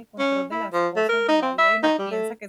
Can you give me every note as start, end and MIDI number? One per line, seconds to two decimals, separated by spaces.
0.19 0.42 61
0.52 0.65 64
0.73 0.88 53
0.96 1.07 57
1.09 1.25 70
1.28 1.40 63
1.42 1.53 60
1.58 1.76 76
1.83 1.95 63
1.98 2.09 55
2.11 2.28 57